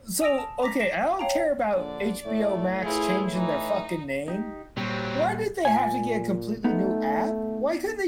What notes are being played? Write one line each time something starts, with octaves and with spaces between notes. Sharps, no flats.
G#5 D#6 E6 A#6 D7 F7
A5
A#5 D6 A#6 B6
A#6 C7 D7 E7
C#5 F5 G5 A5 A#5
A#1 D3 D5
A2 A3
E4 F4 G#4 B4
E3 D#4
D#4 G4
A#2 F#3 G3 C4 G4
A#2 G#5
A3 B3 D#4